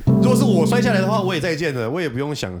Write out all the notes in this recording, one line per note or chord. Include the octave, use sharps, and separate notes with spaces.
C3 G3 A3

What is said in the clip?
如果是我摔下来的话，我也再见了，我也不用想。